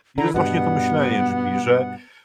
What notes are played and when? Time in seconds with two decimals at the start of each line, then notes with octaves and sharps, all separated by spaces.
0.18 D3 E4 A#5
0.34 G2 B2 B3 F#5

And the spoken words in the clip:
I to jest właśnie to myślenie, GP, że